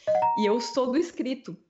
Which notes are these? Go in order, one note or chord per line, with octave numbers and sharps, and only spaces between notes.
D#5
F#5
A#5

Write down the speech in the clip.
E eu sou do escrito.